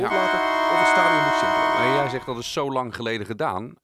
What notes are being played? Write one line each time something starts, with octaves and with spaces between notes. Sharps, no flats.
D#4 E4 F#4 F#5 C6 C#6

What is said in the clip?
loslaten of het stadion moet simpeler worden. Nou, jij zegt dat is zo lang geleden gedaan.